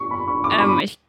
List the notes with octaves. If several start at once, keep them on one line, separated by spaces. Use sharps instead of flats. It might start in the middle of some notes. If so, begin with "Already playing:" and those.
Already playing: C#6
B5
C#6
D6
C#6
B5